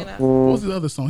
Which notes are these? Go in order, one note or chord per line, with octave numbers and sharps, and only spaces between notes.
C3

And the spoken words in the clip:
you know. What was the other song?